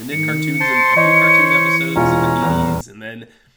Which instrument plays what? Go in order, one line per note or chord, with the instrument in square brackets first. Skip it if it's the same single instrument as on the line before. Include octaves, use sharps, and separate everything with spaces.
[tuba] D#3 [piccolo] C#7
[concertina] C5 A5 C6
[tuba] E3 [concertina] C5 C#5 [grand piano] D#5
[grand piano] E1 F4 [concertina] C#4 [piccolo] A#5
[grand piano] D#1 E2